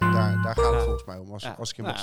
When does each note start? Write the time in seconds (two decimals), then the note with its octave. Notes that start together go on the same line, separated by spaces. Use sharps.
0.01 G#2 F3 C6 F#6
0.57 B1 A#4 D6